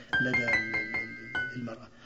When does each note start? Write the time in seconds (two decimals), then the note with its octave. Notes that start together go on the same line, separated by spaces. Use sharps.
0.13 G6
0.34 C7
0.48 C7
0.53 B6
0.74 C7
0.94 C7
1.35 F#6